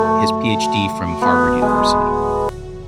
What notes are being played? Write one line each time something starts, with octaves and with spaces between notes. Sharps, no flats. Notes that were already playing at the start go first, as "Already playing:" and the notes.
Already playing: A3
B3
G#3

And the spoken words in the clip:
his PhD from Harvard University.